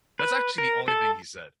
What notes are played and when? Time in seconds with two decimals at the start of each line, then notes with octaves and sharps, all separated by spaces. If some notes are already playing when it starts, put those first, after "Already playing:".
0.19 B4
0.58 A#4
0.88 A4